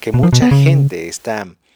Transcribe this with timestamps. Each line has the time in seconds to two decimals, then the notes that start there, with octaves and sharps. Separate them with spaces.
0.14 B2
0.23 F3
0.33 B2
0.42 B3
0.51 C#3